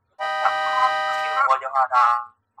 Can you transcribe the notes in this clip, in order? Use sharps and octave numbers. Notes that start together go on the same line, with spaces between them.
D#5 G5 B5